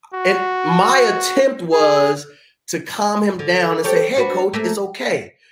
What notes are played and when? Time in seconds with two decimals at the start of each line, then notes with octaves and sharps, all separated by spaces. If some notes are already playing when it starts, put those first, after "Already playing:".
0.14 F#4
1.73 G#4
3.39 D3
3.84 G4 A4 C#5
4.16 D4 F#4 B4
4.53 A3 A#3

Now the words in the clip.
and my attempt was to calm him down and say, "Hey, coach, it's okay."